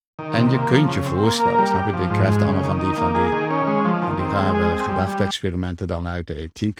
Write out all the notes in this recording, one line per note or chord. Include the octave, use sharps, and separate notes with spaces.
D#3
C3
A#3
F3
C#3
C4
A#3
A#4
G3
G4
F3
G#2
G#3
C#3
D#3
D#4
A#3
G#4
D#3
C#4
G#3
F3
D#3
C4
G#3
G#4
C4
G3
G3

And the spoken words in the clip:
En je kunt je voorstellen, snap je, je krijgt allemaal van die, van die, van die rare gedachte-experimenten dan uit de ethiek.